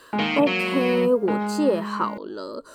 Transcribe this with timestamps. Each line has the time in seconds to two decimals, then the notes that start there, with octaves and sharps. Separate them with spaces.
0.13 G#3
0.19 D#3 A#3
0.47 F#3
1.28 G#3